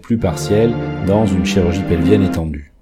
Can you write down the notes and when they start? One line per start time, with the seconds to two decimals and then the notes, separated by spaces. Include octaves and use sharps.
0.16 D#2 D3 F3 F5
1.00 G2 D#3 G3 D4
1.41 F5
1.83 D#3 G#3 C4 F4 F5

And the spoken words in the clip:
plus partielle dans une chirurgie pelvienne étendue.